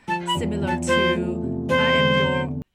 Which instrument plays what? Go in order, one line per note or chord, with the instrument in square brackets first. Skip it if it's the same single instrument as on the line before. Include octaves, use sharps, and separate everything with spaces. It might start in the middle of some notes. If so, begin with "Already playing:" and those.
[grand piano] F3 [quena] A5
[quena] B5
[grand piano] E2
E2
[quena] A5
[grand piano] F3 [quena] C5
[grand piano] A3
C3
[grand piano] E2 [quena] C5
[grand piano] D3
E2